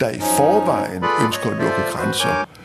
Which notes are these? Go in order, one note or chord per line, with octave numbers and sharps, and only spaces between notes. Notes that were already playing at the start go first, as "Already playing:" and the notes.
F#2 F3 C#4 D#4
F4 G#4 A4 B4 D5 B5
C#5 D#5
F4 A4 C5 D5 E5
F#4 B4 C5
G2 A#4 C#5 G#5 D6 G6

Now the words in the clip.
Der i forveien ønsker å lukke grenser,